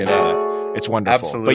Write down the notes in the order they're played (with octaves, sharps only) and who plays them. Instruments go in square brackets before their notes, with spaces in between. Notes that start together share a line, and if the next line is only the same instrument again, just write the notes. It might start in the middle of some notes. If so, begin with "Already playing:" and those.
[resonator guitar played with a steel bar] A3 F#4 G#4 C#5 D5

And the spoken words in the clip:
it to that. It's wonderful. absolutely